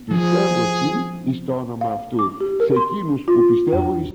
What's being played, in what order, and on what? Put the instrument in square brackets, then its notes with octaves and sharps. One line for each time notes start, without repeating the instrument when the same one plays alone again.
[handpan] F3 [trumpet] G#4
[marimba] F5
D6
G4
A#4
C6
F4
F2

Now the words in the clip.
πιστεύωσιν εις το όνομα αυτού. Σε εκείνους που πιστεύουν εις